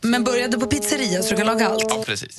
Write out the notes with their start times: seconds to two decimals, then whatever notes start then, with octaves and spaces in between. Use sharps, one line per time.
0.13 G#3
1.18 A3